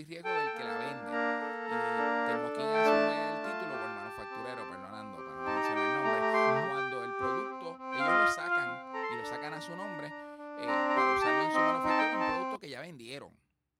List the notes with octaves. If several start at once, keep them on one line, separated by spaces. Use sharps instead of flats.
A4 G5
A5
G5
A#3
A5
D4
A#3 A#5
A4
A#3
D4
A4
A3
G5
D4 A5
A3
F4
G4
G4
C4
C4
C4
G4
D#4 A5
A#5
A5
G4 G5
A3 A#5
A#5
G4 C6
A#5
G4
G5
G4
C4
C4
C4
G5
F5
F4 D#5
F4
F5
C4
A4 A#5
C6
A#5
D4
D4
D4
D4
D4
C4 A#5
A#5
G4 C6
A5
D#4 A#5
C4 D#5
D#4
A5
G5
C4
A5